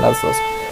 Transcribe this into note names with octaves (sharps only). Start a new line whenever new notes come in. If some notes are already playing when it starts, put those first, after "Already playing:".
Already playing: A4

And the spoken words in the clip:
las dos.